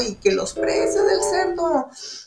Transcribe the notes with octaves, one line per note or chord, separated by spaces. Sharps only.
E4 G4 G#4 C5 C#5 E5
F#4 G4 A4 G5 G#5
G#4 D5 G5 A5 B5
F4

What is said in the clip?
Y que los precios del cerdo,